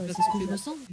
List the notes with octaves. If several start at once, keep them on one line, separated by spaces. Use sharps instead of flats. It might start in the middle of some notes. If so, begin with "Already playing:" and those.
G#5
A5
E5
B5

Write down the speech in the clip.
euh, c'est ce que je ressens.